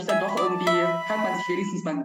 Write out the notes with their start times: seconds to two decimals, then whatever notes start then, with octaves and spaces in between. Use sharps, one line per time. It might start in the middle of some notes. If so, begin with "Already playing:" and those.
0.09 E5 G#5
0.29 B5
0.37 D5
0.47 A5
0.67 E5 B5
0.74 A5
0.82 B5